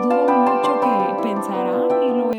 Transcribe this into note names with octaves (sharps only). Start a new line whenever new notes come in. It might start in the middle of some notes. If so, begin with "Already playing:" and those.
Already playing: B3 D4 D5
F4 F5 A5
B3 G5 B5
G3 A5 C6
D4 A5 C6
C4 G5 B5
G3
E4
D4
B3
F4
D4 E5 G5
B3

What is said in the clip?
dudo mucho que pensará y lo voy